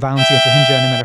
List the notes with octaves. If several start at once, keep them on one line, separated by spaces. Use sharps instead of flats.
E5 G5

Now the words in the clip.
violence against rohingya no matter